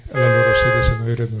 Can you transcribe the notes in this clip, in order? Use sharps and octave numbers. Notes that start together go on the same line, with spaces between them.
G#4 C5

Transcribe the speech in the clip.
alla loro sede se non erano